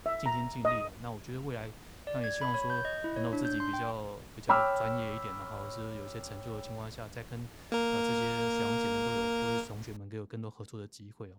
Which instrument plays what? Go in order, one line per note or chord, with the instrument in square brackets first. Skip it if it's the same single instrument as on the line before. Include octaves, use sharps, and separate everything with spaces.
[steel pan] E5
A#5
D#5
[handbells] D5
G#6
B5
C#5
G6
D#5
E4
C#5
D4
G6
C6
G5
[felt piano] C#5 G5 B5 D6 E6 F6
[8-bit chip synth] A#3 A#4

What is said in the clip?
尽心尽力了。那我觉得未来当然也希望说，等到我自己比较比较专业一点，然后是有一些成就的情况下，再跟呃这些学长姐能够有，或是同学们给有更多合作的机会啊。